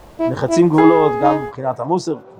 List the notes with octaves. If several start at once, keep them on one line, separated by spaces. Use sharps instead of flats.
E4
E4
G#4
D#4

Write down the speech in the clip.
נחצים גבולות גם מבחינת המוסר,